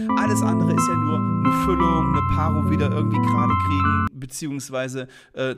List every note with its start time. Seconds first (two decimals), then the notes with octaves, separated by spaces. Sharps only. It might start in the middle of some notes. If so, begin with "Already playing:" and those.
Already playing: A3
0.09 C4 B5 D6
0.27 A2
0.43 A3
0.60 E3
0.78 B3 C6 E6
0.94 A2
1.11 G3
1.28 E3
1.45 C4 C6 E6
1.63 C2
1.80 F#3 B5 D6
1.97 C3
2.14 F#2 C6 E6
2.30 F#2
2.47 A3
2.65 F#3
2.82 A2
2.99 A2
3.14 B3 B5
3.27 C6
3.33 G3 D6
3.50 F#2 C6 E6
3.67 F#2
3.80 E6
3.84 A3 D6 F#6